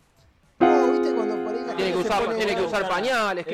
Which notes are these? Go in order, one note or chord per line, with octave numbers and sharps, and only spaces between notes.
C4 F4 G#4 F5 F#5